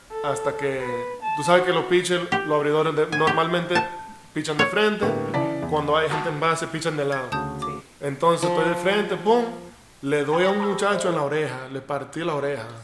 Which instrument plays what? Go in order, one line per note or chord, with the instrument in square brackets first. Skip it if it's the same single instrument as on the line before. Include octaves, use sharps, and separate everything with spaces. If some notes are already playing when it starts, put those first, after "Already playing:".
[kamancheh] A4
B4
A5
F#4
[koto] G4
G#5
G4
A5
C#5
[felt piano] A2 D3 A#3 B3 G4 C#6
C#3 E3 E4 D5 A5 B6
E2
F#4 A5
[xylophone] G#6
[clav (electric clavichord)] D2 C#3 F#4 [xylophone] A5 D#6 G6
[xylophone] D6
[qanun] F3
[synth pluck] G5 G#5 B5 D#6
C5 A#6
A5 B5 C#6 E6
G4 G#4
C5 E5
E4 A4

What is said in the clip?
hasta que... Tú sabes que los pitchers, los abridores de- normalmente pichan de frente. Cuando hay gente en base, pichan de lado. Sí. Entonces estoy de frente, pum, le doy a un muchacho en la oreja, le partí la oreja.